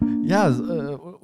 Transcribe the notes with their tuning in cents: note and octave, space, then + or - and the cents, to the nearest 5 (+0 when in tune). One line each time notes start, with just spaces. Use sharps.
A#3 +0 D4 -15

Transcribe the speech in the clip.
Ja, äh,